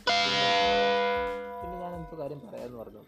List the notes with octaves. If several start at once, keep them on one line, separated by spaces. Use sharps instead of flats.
B4 F5